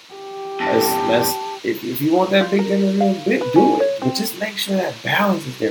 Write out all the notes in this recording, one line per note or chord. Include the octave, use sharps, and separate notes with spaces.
G4
E2 G2 A5
F4
A#4
F5
B4
C#4
C#5
C4